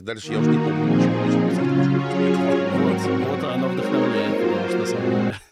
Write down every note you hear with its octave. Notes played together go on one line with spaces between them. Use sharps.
D#3 A#3 D#4 F#4
A#2 F3 C4 D#4 G#4
C#3 F#3 C#4 F4
F#3 C#4 F4 G#4 C#5
G#2 F#3 C4 F#4 A#4
F#3 C4 F#4
G#3 C4 D#4 A#4 C#5
F#3 A#3 F4 C5
A#2 G#3 C4 F#4